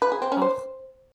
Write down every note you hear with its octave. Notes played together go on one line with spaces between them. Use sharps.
B4
G#4
C4
C#4
C5